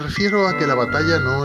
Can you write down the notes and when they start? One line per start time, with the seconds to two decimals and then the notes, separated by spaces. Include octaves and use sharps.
0.16 D6 B6 C7
0.48 D3 B3 E6
0.87 G1 F6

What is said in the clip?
refiero a que la batalla no